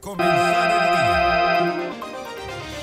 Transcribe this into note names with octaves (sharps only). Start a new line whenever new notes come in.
F3 F4 E5 G5 D#6